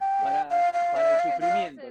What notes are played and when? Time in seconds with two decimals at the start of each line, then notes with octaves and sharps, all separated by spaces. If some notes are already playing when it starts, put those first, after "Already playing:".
Already playing: G5
0.50 F5
0.74 F5
0.97 E5
1.19 F5
1.41 F5